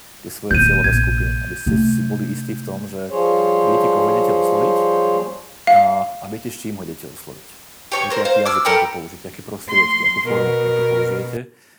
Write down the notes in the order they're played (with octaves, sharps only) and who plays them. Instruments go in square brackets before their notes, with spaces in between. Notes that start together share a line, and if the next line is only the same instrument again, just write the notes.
[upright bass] D1 B3 [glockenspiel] G6 D#7
[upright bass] A#1 C3 [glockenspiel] G#6
[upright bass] C3 A3
[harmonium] F3 G3 G#4 C5 C#5
[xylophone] F5
[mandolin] G4 C#5 C#6
C4 A#4 C5
C5 F5
D6 E6 F6
A4 A#4 G5 B5
[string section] C6
[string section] B2 [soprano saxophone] A#4